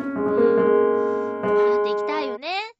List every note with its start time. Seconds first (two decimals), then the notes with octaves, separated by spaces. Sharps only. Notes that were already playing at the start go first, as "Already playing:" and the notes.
Already playing: C#4
0.16 G#3
0.26 G#3
0.37 A#3
0.58 G#3
1.43 G#3